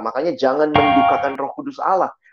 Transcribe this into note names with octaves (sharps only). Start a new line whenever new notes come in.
F5 G5 G#5 A#5 C#6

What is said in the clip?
Makanya jangan mendukakan roh kudus Allah.